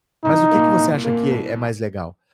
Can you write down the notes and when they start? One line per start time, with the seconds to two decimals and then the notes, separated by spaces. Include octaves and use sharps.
0.24 C2 D#4
0.51 A#2 A#3
0.79 C2
1.05 A#2 A#3
1.31 C2